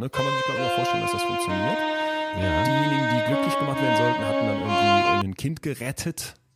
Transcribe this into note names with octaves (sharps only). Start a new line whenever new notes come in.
C5
F4
D#4
D#4
C#4
D#4
C#4
F4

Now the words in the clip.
Ne? Kann man sich, glaube ich, auch vorstellen, dass das funktioniert. Ja. Diejenigen, die glücklich gemacht werden sollten, hatten dann irgendwie ein Kind gerettet